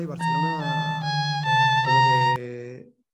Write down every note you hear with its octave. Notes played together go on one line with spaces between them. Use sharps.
E3 A#5
D#3 A5
D3 G#5
C3 A5
C3 A#5